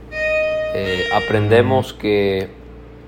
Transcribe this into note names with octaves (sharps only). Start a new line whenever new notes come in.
D#5
A#4
G#2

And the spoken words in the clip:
eh, aprendemos que